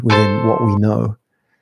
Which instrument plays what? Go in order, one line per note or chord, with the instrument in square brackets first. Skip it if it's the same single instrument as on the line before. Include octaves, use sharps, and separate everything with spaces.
[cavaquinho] A4 C5 A5 C6